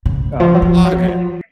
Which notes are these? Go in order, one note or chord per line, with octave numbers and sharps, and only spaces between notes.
C#3
F3
F#3
F3
F#3
F3